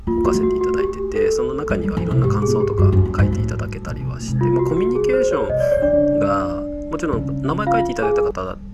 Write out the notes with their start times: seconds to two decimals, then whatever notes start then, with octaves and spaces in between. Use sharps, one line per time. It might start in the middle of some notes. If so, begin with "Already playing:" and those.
0.07 A#3 F4
0.24 A#3 F#4
0.34 A3
0.43 F#4
0.61 F#4
0.79 G4
1.16 A4
1.70 G#3
1.83 G3
1.97 F3
2.11 C3
2.24 G#2 G4
2.42 G#4
2.60 G4
2.78 G2 F#4
2.92 F#2
3.05 G2
3.19 G#2
3.32 A2
3.87 A#2
4.00 C3
4.28 C3
4.41 F4
4.59 F#4
4.77 F#4
4.95 G#4
5.13 C5
5.31 C#5
5.49 C3 D#5
5.60 D5
5.72 C#3 C#5
5.82 D3 D4 D5
5.93 C#3
7.13 C#3
7.66 F4 F5
8.02 G#4 G#5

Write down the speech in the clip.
置かせていただいててその中にはいろんな感想とか書いていただけたりはして、うん、まあ、コミュニケーションがもちろん名前書いていただいた方